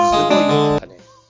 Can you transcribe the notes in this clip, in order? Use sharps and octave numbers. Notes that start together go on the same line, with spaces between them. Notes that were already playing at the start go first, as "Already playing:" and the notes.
Already playing: F4
G#3
G#3 D4
D3